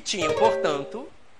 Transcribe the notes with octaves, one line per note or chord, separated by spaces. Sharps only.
D#5
A#4
C#5
G4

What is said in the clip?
tinham, portanto,